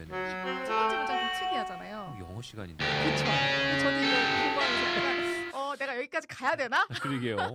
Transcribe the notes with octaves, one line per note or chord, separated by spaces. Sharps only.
F#3
C4
A3
G5
F#4
D2 G4
C#4 G#4
G4 A4
F4 E5